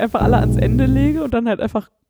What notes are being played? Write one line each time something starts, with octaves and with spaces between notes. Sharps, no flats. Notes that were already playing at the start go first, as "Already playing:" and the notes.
B1 G#2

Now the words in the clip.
einfach alle ans Ende lege und dann halt einfach